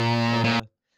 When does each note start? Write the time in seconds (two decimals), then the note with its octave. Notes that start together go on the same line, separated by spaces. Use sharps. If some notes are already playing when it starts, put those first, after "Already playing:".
Already playing: A#2
0.44 A#2